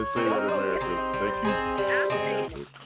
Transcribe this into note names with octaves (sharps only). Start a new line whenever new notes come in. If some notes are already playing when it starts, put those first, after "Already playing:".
Already playing: C#5
C4 D#4 G#4
A#4
G3 C5
C4 D#4 G#4
G3
C4 D#4 G#4
G3
C4 D#4 G#4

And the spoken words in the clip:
I didn't say Don't that, America. Thank you. I'm saying.